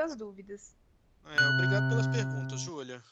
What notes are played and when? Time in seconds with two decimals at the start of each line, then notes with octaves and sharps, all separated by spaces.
1.38 C3 F#6